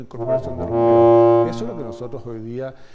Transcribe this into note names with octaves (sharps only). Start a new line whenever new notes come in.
A#2
C3
F2
F2
A#2